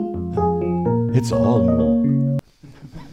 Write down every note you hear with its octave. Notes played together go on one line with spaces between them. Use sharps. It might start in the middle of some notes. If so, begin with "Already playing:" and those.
Already playing: G#3 F4
F2
F2 G#4
F3
A#2 A#4
A#2
A#3 C#5
C#5
A#3 C#5
D#5
A#3 C#5
C#3